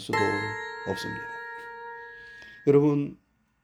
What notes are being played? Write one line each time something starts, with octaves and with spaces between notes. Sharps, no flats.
A4 A#4 C6 G#6 A#6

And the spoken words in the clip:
수도 없습니다. 여러분